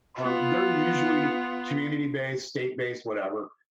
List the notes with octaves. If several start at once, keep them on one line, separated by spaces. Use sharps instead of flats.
B3 F4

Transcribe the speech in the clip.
Um, they're usually community-based, state-based, whatever.